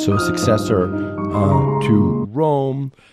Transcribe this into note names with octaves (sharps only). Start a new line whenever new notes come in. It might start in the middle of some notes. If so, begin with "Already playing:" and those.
Already playing: D#4
D#6
F3 F6
G2 D#6
G3
D#4
G3 C#6
C6
C#3
A#5
G#3 C6
A#2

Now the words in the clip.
So, a successor uh, to Rome